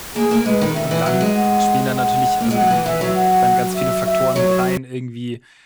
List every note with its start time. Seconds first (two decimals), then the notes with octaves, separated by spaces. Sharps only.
0.16 A#3 G#4
0.31 A#3
0.46 G#3 B4
0.61 D#3
0.76 D#3 E5
0.91 E3
1.06 F#3
1.21 G#3
1.37 F#5
1.96 F#5
2.40 A#3
2.51 G#3
2.56 F#3 F#5
2.71 E3
2.86 E3 E5
3.01 F#3
3.16 F#5
3.75 E5
4.06 E5
4.35 F#3 C#5